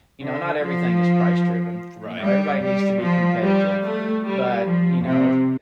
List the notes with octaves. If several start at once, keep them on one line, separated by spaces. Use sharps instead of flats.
D3
F3
G3
G3
F3
G3
A3
G3
F3
C3